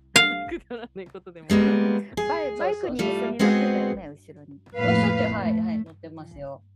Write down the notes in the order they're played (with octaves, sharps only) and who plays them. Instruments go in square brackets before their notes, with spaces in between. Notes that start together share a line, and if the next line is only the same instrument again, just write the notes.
[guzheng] F5
[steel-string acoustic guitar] G3 G#3 A#3 B3
G#4
G3 A3 F4
G#3 B3 C4 F#4 G#4 C5
[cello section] F2 A2 A#3 B4 F5
A3